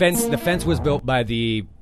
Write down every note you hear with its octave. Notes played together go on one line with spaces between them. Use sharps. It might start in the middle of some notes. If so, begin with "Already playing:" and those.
A#3
E4
A#1
E2
B1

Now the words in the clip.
fence. The fence was built by the